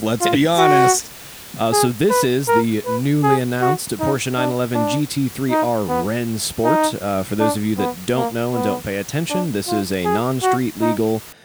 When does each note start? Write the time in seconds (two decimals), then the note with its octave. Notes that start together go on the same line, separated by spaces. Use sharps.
0.21 F4
0.58 F#4
1.72 G#4
2.10 B4
2.48 A#4
2.86 B4
3.23 G#4
3.61 F#4
4.00 D#4
4.37 D4
4.75 D4
5.51 D#4
5.89 B3
6.64 D#4
7.40 D4
7.78 B3
8.16 A#3
8.54 B3
9.30 D4
9.67 F4
10.05 G#4
10.43 F#4
10.81 D#4